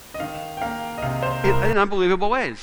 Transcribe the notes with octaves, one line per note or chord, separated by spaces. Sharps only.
D#5
D#3 F5
G5
A#3 F5
D#5
C3 F5
C5
C2 A#4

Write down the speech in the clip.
it in unbelievable ways.